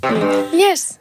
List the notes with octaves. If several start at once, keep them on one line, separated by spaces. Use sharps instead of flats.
C3
A2
F2
G2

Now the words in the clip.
Niin Yes.